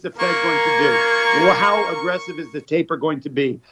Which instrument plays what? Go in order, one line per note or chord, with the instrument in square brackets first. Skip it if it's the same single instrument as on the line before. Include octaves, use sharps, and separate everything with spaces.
[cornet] A#3 [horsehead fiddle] A#4 [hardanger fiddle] C#6 [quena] G#6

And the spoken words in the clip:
the Fed going to do? how aggressive is the taper going to be?